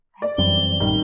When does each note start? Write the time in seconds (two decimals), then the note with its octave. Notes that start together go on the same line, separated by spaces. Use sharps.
0.22 D5
0.38 F#2 E3 G3 C4 G7
0.80 A1 D#3 G3